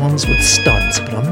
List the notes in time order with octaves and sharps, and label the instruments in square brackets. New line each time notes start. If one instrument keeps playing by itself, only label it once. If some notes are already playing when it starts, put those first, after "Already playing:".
[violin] G#6 D#7